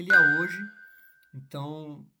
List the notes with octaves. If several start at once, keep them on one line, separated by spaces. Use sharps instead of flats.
F#6 G6